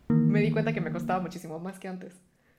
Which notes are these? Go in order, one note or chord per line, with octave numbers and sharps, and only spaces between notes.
D#3 E3 A#3